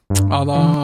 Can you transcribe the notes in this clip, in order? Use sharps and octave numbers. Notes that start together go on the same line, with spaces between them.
G2
E3